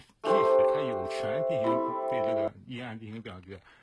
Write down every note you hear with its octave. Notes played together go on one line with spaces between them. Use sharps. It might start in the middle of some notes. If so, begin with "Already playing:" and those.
A3 D4 G4 C5
G3 C4 E4